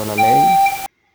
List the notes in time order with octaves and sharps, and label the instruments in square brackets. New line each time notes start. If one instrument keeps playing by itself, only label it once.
[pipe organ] G5